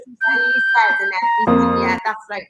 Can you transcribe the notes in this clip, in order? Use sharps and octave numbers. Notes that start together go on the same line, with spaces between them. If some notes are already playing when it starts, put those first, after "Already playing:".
G6
A#5
F2 A#3 D#6